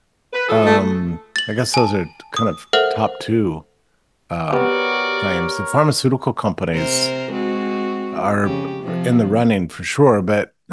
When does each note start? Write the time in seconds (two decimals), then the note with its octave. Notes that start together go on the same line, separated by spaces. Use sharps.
0.33 B4
0.48 F3 G#4 A4
0.65 A3
1.36 A6 F#7
1.74 G#5 A5
2.36 D#6
2.73 A4 A#4 C5 E5 F#5 F6
4.53 B3 F#4 G4 A#4 C#5 D5
6.74 C3 A#4 C5
7.31 G#3 C4 F#4
8.43 F2 C#3 G4
8.81 C3 F3